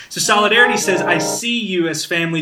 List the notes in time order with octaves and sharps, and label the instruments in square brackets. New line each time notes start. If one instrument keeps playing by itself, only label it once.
[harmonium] A#3
B3 G#4 A4
C#3 G3 D#4 A#4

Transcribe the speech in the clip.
So solidarity says, I see you as family.